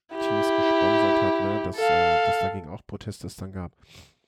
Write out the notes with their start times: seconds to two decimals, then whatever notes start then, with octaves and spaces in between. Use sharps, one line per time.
0.16 E4 G4
1.76 A4 F5